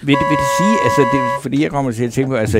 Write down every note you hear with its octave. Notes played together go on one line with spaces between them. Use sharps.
C#5 B5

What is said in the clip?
Vil det, vil det sige, altså det, fordi jeg kommer til at tænke på, altså